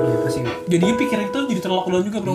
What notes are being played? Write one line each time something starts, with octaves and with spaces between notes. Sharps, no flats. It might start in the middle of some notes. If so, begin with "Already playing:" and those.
Already playing: D#4 E4 G#4 A#4 B4
B4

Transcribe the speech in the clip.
Iya pasti. Jadinya pikiran itu jadi terlockdown juga, bro.